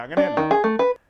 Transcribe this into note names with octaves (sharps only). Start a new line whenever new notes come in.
D4
D#3
G#4
A3
B4